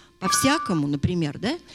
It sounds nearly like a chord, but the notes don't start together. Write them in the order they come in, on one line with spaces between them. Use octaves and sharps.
C#7 D6 G#6 F#6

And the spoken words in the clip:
по-всякому, например, да?